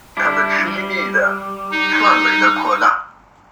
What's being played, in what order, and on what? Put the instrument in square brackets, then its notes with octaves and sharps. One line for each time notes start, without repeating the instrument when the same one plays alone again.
[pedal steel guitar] G3 D4 E4
G3
[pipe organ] D#4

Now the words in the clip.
它的栖息地的范围的扩大，